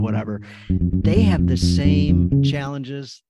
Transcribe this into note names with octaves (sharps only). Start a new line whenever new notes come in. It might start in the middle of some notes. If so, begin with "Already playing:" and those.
Already playing: G#2
F#2
F2
F#2
G#2
F#2
F2
F2
F#2
F2
C#3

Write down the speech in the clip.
whatever. They have the same challenges